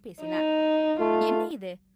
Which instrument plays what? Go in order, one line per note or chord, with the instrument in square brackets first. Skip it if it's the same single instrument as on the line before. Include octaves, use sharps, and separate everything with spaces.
[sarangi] D#4
[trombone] A3 [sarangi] F4